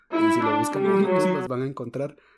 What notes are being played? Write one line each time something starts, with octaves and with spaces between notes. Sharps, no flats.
E4
D4
G3
F#3